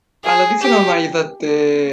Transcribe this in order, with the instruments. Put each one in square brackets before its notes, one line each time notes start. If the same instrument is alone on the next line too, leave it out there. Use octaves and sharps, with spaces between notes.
[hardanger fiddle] G#4
G4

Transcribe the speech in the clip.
Αλλά δεν ξέρω αν είδατε